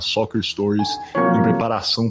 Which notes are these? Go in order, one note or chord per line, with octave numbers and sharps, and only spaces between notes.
G#5
C3 F3 F#3 A#3 C#5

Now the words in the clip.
Soccer Stories, em preparação